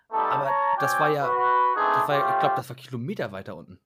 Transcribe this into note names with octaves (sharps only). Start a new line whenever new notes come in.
G3 A3 B3 D#4 A4
C#4 C#5 A5 A#5
C4 F#4 C#5 D5 G5 G#5
F#4 B4
A3 B3 C4 D4 D#4 G#4
A3 C#4 F4 G4